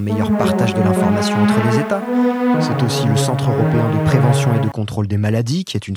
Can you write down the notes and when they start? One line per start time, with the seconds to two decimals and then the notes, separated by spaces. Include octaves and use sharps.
0.09 A3
0.26 G#3
0.43 F#3
0.96 G#3
1.49 A3
2.01 B3
2.54 D#3
2.71 C#3
2.89 C#3
3.06 C#3
3.33 C#3
3.59 D#3
4.11 C#3
4.38 C#3